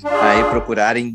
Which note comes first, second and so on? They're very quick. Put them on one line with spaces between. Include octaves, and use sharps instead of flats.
D4 F4 G#4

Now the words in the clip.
aí procurarem,